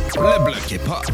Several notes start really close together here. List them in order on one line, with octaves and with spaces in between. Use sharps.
D5 C6 D#5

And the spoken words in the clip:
le est pas.